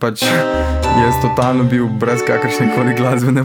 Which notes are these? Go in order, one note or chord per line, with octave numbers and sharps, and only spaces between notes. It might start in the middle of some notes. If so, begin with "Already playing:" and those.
C4 D#4 G4
D2
E2 G2 B4 A5
C3
C3 C4
D4 F#4 A4